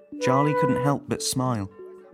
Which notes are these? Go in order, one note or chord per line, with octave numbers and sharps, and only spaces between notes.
B4